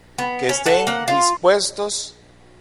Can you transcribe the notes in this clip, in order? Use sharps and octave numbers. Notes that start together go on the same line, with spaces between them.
B3
C#4
A4 F#5
A#3 F#5
F4